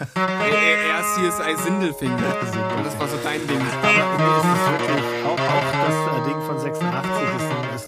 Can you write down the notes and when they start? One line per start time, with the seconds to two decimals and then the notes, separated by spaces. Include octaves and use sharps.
0.16 F#3
0.28 F#3
0.40 G#3
0.51 G#3
1.58 F#3
2.06 F#3
2.18 F#3
2.29 G#3
2.41 F#3
2.53 F#3
2.70 A#2
2.77 G#2
3.01 A#2
3.48 A#2
3.60 A#2
3.72 C3
3.84 G#3
3.95 F#3
4.18 D#3
4.43 F3
4.55 F#3
4.66 C#3
4.79 A#2
4.88 C3
4.97 A#2
5.37 C3
5.49 C#3
5.61 C3
5.73 C#3
5.86 D#3
6.81 F3
6.92 F#3
7.04 F#3
7.16 G#3
7.27 F#3
7.39 D#3
7.51 C#3
7.63 C3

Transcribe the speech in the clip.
er, er CSI Sindelfing. Sindelfing. Das war so dein Ding. Aber nee, es ist wirklich, auch, auch das äh, Ding von 86 ist ein, ist